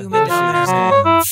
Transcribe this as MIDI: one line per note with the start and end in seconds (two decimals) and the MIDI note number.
0.13 0.24 69
0.30 0.51 65
0.53 0.65 65
0.67 0.86 54
0.91 1.00 73
1.05 1.21 64